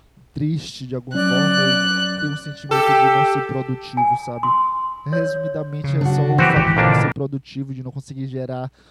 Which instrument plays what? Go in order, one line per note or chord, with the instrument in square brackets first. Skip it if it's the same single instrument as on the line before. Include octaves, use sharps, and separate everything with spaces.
[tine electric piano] F#3 C#4 [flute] D5 [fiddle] F#6
[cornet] G4 [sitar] A4
[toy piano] G#5
C6
C#5
[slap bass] C#3
[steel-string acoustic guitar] D4 F#4
[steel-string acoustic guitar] E3 [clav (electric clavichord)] C4 F#4 G4
[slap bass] G#1 [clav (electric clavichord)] G4
[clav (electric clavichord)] F2 A#3 D4 [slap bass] A#2 C#3